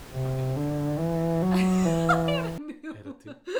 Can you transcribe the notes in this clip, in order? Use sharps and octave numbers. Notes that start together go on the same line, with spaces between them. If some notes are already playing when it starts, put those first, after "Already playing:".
C3
D3
E3
F#3
E3